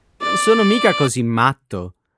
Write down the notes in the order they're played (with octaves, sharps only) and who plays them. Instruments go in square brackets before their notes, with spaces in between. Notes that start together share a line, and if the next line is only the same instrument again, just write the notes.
[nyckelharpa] D5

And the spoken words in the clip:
Non sono mica così matto.